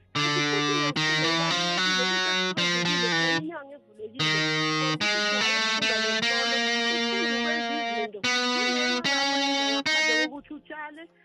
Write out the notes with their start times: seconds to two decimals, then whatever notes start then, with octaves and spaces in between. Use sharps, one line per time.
0.16 D3
0.97 D#3
1.24 E3
1.50 F3
1.77 F#3
2.58 F3
2.85 F3
3.12 E3
4.20 D#3
5.01 G#3
5.41 A3
5.82 A3
6.22 A#3
8.24 B3
9.05 C#4
9.86 D#4